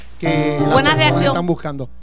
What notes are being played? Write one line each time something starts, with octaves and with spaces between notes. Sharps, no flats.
D3 D4 F4
D3 D#4 G4
C3 D#4 G4
D4 F4